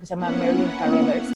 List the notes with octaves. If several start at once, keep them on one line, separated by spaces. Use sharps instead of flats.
A#3 B3 C#4 E4 F#5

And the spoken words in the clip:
que se llama Merlin Carothers.